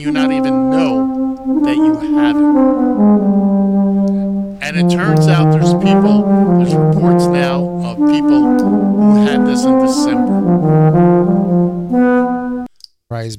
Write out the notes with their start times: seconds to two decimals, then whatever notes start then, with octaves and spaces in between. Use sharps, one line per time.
0.04 D4
0.14 C4
1.45 C4
1.54 D#4
1.60 D4
1.77 D#4
2.10 D4
2.32 D4
2.53 C4
2.75 B3
2.96 G#3
3.18 G3
4.71 F3
4.99 F3
5.04 D#3
5.37 D#3
5.59 F3
5.80 G3
6.02 G#3
6.23 G3
6.46 F3
6.67 D#3
6.94 G3
7.00 F3
7.98 D4
8.20 D4
8.42 B3
8.64 G3
8.71 G#3
8.79 G3
8.96 G#3
9.29 B3
9.61 C4
9.94 D4
10.11 B3
10.27 G3
10.44 F3
10.59 D#3
10.92 F3
11.25 G3
11.46 F3
11.90 B3